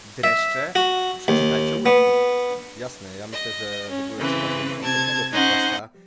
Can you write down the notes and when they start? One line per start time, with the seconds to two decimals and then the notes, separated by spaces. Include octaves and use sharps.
0.24 E5
0.75 F#4
1.28 D#2
1.86 B3
3.32 D#5
3.88 C#4
4.18 C#3 E3 C4 B4
4.80 C3 A5 G#6
5.31 C#4 D#4 C5 F#5 G#5